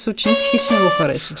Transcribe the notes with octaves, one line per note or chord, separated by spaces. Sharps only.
C#5
D5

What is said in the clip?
съученици хич не го харесваха.